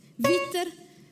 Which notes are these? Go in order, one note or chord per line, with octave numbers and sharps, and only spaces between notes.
C#5